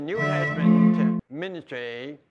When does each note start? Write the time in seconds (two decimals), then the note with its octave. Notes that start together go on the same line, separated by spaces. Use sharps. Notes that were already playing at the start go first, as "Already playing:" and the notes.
0.16 D3 E5
0.54 F3 A3